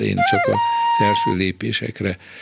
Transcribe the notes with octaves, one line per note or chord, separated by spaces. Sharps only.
F5
G5
F5
C5
A#5